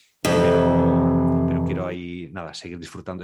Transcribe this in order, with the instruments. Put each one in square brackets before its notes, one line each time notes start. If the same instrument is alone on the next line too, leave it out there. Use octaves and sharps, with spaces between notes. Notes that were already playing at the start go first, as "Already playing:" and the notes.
[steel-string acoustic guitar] F2 [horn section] C3 E3